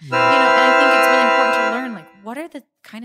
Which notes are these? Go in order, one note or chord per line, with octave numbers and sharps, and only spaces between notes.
C4 E4 B4 E6 F6